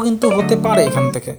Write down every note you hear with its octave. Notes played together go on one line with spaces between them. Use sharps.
C#5
D5
D3 F#3 A3 D#5
E5
C5
C#5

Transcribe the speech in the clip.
কিন্তু হতে পারে এখান থেকে,